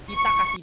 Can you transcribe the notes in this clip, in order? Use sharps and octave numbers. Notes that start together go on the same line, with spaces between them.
C#6